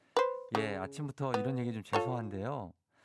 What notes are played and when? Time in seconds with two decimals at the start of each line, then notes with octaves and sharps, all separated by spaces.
0.17 B4 C5
0.55 C#3
1.34 B3
1.93 F4 A4 C#5